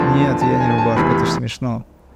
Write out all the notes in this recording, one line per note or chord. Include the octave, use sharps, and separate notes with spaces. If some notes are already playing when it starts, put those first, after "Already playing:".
Already playing: E2 D3 F3 A5
A5
G#5
G#5
A5
F1 E2 C3 E3 B5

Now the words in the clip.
Нет, я не рубашка, это ж смешно.